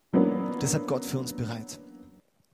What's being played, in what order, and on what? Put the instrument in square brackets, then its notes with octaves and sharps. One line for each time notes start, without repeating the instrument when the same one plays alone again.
[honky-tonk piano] E3 F#3 A#3 B3 C#4 D4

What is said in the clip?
Das hat Gott für uns bereit.